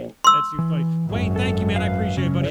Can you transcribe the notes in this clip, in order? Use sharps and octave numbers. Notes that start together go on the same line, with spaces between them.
C6 E6
E3
G#1 F#2
A4
B4 F5
C#3 F#3 C#4